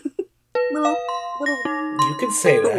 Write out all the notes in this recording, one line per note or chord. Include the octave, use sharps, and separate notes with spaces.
B4
F5
C6
A#6
D#4
C6
A4